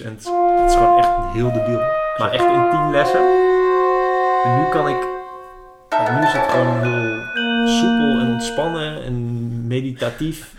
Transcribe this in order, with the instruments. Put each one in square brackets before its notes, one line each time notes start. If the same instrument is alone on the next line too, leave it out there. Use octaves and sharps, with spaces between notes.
[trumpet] F4
D#5
F4
[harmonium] F#4 C5
[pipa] D#4 A4 E5
B3
A4 A5
C#4 E4
C5 D5 E5
[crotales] F#6 D#7
[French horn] A#3 [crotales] G6 F#7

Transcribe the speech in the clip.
En het, het is gewoon echt heel debiel. Maar echt in tien lessen. En nu kan ik, ja, nu is het gewoon heel soepel en ontspannen en meditatief.